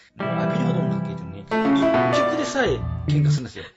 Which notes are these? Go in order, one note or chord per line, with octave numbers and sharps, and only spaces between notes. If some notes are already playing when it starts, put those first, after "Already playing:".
C3 E3 F3 G3 E4
A3
C#3
E4
B2
D5
A#1
E2
D3